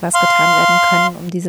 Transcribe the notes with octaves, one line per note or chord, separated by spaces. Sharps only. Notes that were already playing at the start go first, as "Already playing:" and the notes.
F5 C6